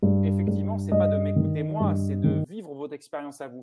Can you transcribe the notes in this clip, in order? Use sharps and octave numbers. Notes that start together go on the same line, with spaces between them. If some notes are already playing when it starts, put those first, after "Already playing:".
G2
G2
G2 D#5
D#3
G2
D#3